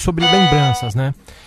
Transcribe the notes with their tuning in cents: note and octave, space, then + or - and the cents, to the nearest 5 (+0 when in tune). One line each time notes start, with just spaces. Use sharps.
B3 +0 F#5 +0